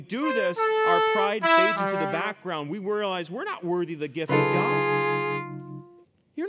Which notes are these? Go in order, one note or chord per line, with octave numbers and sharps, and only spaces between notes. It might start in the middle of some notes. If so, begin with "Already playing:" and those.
C5
A4
E4
G3
C#3 F#3 D#4 F4 G#4 A4 B4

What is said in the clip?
do this, our pride fades into the background. We realize we're not worthy of the gift of God. You're